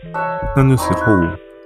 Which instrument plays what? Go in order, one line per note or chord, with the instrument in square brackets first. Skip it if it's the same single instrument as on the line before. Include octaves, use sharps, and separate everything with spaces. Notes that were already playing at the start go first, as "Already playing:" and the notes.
[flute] C#5 [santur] E5 C#6 [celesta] A5 F#6
[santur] C4 D#4 E4 [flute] C#6
[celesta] F#6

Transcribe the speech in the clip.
那那时候